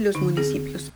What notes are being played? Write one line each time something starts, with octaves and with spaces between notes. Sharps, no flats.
D3 D#4
C4 G#4